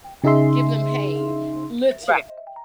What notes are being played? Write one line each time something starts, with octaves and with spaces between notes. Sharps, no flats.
C#3 D#4 G#4 E5 C6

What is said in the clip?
give them pain, literally. Right.